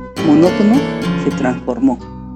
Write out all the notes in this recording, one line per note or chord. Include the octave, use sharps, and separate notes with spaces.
A2 G3 C#4 G4 D5
E3 A#3 D4 A4 C#5
E3 A#3 D4 A4 C#5
D3 F3 C#4
D3 F3 C#4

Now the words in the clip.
monótono, se transformó.